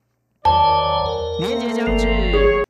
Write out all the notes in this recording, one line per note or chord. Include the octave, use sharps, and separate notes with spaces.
E2 D#3 F#3 C5 D5 G#5 A5
A#4
A3 A#3 C4
G1 F3
G#4 C#5